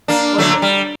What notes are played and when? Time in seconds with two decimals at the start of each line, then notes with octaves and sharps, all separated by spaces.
0.08 A#3 D4
0.38 D3 F#3 A3
0.62 G3